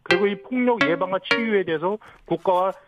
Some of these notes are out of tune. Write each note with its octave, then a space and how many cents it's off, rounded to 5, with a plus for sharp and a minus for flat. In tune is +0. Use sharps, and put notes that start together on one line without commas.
G4 +0 C5 +0 G5 +30
C#4 +0 E5 +0
C#4 +15 A#4 +0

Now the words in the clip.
그리고 이 폭력 예방과 치유에 대해서 국가와